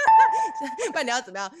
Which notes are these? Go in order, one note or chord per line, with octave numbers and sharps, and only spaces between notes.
A5